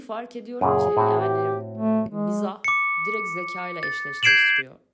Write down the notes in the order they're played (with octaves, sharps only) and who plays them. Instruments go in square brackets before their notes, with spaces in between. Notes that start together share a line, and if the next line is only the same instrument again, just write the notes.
[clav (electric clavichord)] F#2 A#2 C#3 [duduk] G#4
[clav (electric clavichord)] A2 C4 F#4
[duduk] G4
A3
G#3
[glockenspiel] D6 C#7
A6
G6 G#6 C7 D7 E7 F#7